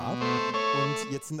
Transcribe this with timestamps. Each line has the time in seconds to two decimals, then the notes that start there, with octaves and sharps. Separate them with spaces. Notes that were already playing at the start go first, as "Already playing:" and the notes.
Already playing: B2
0.21 A3 C5
0.54 A3 C#5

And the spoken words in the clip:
ab. Und jetzt sind